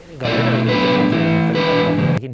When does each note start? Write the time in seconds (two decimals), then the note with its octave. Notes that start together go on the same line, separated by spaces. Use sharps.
0.25 B2 A3 E4 D5
0.68 A2 F#3 B3 D4 B4
1.12 E3 A3 E4
1.55 E3 G#3 D4 B4
1.98 C#3 E3 G#3